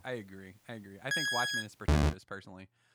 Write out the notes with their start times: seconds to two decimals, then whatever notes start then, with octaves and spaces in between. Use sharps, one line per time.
1.11 G#6
1.88 D2